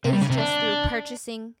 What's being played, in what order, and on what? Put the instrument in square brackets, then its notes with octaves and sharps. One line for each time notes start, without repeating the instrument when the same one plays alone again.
[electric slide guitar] C3
G3
C#3
C3
D4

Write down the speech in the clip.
is just through purchasing